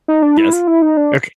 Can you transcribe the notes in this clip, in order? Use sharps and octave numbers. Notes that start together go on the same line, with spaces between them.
D#4
D4
E4
F4
E4
D#4
D4